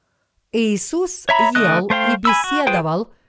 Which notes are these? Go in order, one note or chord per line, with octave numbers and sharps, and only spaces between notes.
C#5 E5 A#5 B5
D3 A3 D#5 F#6
A3 C5 F5 G5
G#5 B5 E6
F#4
F4 G#4 B4 C5 G5